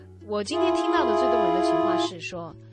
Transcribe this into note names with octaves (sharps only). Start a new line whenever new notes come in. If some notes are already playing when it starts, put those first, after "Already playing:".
E4 F4 G#4